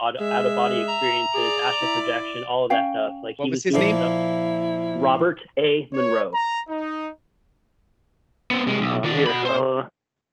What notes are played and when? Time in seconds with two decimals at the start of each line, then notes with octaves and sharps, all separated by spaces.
0.20 G#3 E5
0.87 A#5
1.34 G#4 D5
1.82 E4
2.70 C#4 F5 G5
3.74 A#2 F3 A#3 E4
5.94 C#5
6.34 A#5
6.68 D#4
8.51 B3 C4
8.67 C3 G#3
8.81 B1
9.04 D#3 D5
9.26 F#4 B5
9.46 C5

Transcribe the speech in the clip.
out, out of body experiences, astral projection, all of that stuff. Like What he was his name? stuff- Robert A. Monroe. Um, here. Yeah, uh,